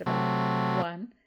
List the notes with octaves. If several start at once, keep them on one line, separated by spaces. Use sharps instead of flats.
C3 F#3 A3